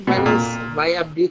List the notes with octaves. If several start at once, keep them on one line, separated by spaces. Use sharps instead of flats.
B2
F2
A#2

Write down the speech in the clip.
vai, lançar, vai abrir